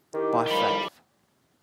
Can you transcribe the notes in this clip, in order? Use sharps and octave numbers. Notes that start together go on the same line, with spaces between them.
D#3 D#4 E4 G4
B1 E2 F3 G4 B5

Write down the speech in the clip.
by faith.